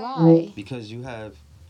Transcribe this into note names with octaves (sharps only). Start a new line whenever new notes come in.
E3